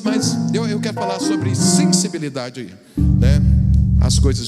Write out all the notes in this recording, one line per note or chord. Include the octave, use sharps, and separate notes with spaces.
A3 B3 C4 A4 A#4
A#2 E3 A#3
B4 F5 A#5
C#4 D#4 G4
G#2 C3
E3 F#3 G3 D4 F4
D1 C#2 F#2 D4